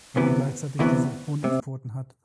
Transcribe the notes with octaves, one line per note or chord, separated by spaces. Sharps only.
D2 C3 E3 B3
D2 C3 E3 B3
C3